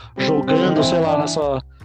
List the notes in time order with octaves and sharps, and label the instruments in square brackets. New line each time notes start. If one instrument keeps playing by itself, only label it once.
[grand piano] G3 [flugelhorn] C4
[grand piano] D3 [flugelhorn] C4
[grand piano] D#3
[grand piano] E3 [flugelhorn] C4
[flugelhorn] D4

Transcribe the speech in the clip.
jogando, sei lá, nessa,